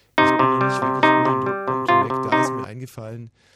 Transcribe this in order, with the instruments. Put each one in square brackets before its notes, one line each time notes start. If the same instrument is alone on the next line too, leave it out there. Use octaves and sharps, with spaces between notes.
[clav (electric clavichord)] C3 D#4
C3
G3
C3
C3 D#4
C3
G3
C3
C3 F4
C3
C3 D#4